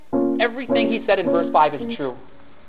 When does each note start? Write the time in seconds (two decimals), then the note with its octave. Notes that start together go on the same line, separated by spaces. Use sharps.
0.13 A#3 C#4 F4 C#5
0.68 A#3 C#4 F4 C#5
1.24 A#3 C#4 F4 C#5
1.80 A#3